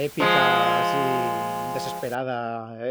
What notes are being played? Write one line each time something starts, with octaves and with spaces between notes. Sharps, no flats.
F3 G#3